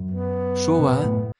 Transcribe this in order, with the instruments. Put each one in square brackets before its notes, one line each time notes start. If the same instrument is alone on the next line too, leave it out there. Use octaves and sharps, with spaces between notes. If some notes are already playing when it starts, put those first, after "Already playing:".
Already playing: [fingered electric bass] F#2
[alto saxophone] B3
[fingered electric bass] C3
B2
A2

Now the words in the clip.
说完，